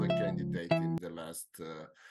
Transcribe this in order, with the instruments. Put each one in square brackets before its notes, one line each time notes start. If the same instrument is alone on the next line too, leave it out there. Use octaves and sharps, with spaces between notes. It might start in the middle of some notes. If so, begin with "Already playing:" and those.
Already playing: [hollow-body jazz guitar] C#2 F3
E5
E3 E5